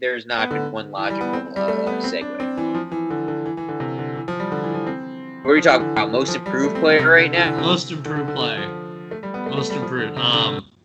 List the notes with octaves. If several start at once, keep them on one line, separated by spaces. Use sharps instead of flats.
B3
D3
E3
G3
B3
C4
G3
A3
B3
C4
D4
C4
E3
F3
E3
D3
D3
E3
E3
D3
C3
D3
E3
F3
G3
D3
E3
F3
C4
F3
E3
D3
E3
F3
G3
A3
C4
D3
C3
D3
E3
D3
C3
D3
D3
D3
D3
F3
A3
G3
B3
A3
A3
G3
F3
D3
C3
D3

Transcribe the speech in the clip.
There's not been one logical uh, segue. What are you talking about? Most improved player right now? Most improved play. Most improved. Um,